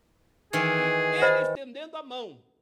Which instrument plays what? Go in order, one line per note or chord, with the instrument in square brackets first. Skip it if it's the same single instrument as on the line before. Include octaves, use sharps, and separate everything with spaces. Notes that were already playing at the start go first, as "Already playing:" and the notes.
[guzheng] D#3 E3 [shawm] G#4
[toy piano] C5 D#5 B5